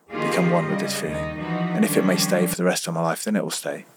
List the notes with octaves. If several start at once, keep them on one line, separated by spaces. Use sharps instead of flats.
D#3 A#3 D#4 F4 G4 G#4
C#3 G3 D#5
D#2 D#4
E3 F3 D#4 F#4
D#3 F3 G3 C#4 D4